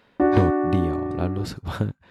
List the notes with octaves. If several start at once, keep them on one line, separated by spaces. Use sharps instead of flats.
D4 F#4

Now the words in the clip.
โดดเดี่ยว แล้วรู้สึกว่า